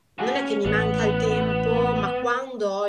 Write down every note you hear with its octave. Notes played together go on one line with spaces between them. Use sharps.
F#4 G#4
C#4
A1 B3